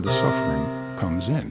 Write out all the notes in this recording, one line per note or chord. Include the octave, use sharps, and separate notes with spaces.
C3 A#4 D6 D#6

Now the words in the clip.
the suffering comes in,